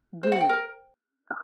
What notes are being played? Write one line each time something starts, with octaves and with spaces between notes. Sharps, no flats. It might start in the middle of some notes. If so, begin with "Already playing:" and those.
C5
F#5
G5
A#4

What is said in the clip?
ג'יני. אך